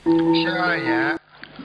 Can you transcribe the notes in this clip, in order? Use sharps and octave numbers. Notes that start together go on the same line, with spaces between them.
E3 E4
E4
C5
A4
E4